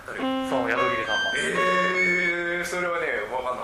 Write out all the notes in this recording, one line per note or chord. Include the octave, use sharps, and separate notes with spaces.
C4
C#5
G6
C#5
C#7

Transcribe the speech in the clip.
誰が？その宿切さんが。ええー、それはね分かんない。